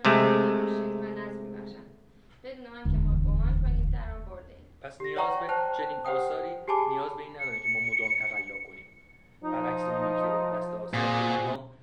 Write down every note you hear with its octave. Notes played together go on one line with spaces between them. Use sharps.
C3 G#3 A3
E1 D2
G4 A#6
C#5 D5 F#5 G5 A#5 C#6
C5 G5 A5 F#6
G4 C5 F#5 G5 D#6
G4 G#4 G#5 A5 B5 D6
C#7
F3 D#4
A#2 C4 F#4 G#4